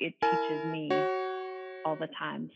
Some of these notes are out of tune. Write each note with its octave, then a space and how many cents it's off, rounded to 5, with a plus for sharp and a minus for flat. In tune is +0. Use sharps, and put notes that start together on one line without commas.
E4 +0 A#4 -20 G#5 +35
F#4 +20 C#5 -20